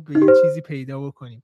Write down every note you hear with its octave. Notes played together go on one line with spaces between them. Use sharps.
D#4
G4
C5